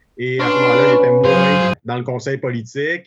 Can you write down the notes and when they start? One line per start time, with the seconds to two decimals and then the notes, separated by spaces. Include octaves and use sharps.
0.40 C#4 D4 F#4 B4 C6 C#6 F6
1.24 G#2 F#3 G#4 C5 F5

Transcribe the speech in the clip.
Et à ce moment-là, j'étais moins dans le conseil politique.